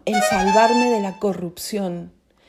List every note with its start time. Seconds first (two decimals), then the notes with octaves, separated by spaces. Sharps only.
0.13 F#5
0.21 D#5
0.29 G5
0.38 G#5
0.46 A5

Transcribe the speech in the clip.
el salvarme de la corrupción.